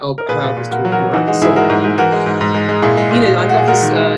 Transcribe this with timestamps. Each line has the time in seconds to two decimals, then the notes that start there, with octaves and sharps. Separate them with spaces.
0.18 A#4
0.29 A#2 G#4 B4
0.43 A#2
0.57 A#2
0.71 A#2 F#4 A#4
0.85 F#3
0.92 F#4 A#4
0.99 F#3
1.13 E3 D#4 F#4
1.28 G#3 D#4 F#4
1.41 G#2 E4 G#4
1.56 G#3 F#4 A#4
1.70 G#2
1.84 G#2
1.98 E3 F#4 A#4
2.12 G#3
2.26 G#2
2.41 G#2
2.54 G#3
2.69 G#3
2.82 A#2 E4 G#4
2.97 G#3
3.11 A#2
3.25 A#2
3.39 G#3
3.49 F#4
3.54 A#2 G#4
3.68 G#3 F#4 A#4
3.82 D#3
3.95 G#3